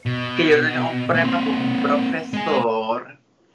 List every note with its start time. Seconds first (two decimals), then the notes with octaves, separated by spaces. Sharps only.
0.06 B2
1.14 A#3 C4
2.34 G#3 G#5